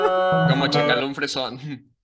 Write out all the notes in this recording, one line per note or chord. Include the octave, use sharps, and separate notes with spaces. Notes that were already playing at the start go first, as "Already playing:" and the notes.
Already playing: F#3
E3
D3
D3
D3 B3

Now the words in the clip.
Como chacalón fresón.